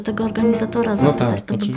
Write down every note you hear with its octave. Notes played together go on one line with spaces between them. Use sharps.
A#1
A#1
A#1 A#3
A#1 A3
A#2
A#3
A#1
A#1 A3 C4
A#2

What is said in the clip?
tego organizatora no zapytać. No tak, to by oczywiście.